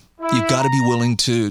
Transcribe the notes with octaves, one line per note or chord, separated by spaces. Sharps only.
E4
A#5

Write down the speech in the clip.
you've got to be willing to